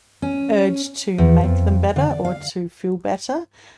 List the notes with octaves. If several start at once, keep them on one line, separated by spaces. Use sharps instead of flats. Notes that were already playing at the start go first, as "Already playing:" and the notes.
C#4
E2
F2
D3
D5
F5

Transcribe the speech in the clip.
urge to make them better or to feel better.